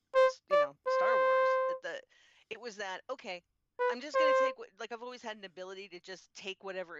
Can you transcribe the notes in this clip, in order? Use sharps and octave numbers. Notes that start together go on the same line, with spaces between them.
C5
D5
C5
B4
C5